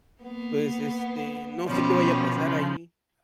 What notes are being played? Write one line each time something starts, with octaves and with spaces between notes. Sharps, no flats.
A#3 B3
B2 D#3 F3 G3 C#4
C#3 F3